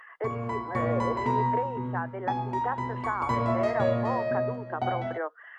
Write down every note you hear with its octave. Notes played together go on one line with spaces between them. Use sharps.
A#2 C#6
B5
A#2 C#6
B5
B5
B2 A#5
B2
B2 G#5
A#5
B2 B5
C#6
C#6
A#2 B5
E5
D#5
A#2 C#5
D#5
B2
B2 F#5
E5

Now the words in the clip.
ri- eh, ripresa dell'attività sociale che era un po' caduta proprio.